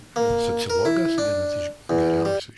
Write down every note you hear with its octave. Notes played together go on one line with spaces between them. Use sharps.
A#3
A#4
E4
D4
E2
G3